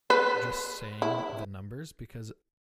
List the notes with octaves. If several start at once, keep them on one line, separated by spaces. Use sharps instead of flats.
B4
E4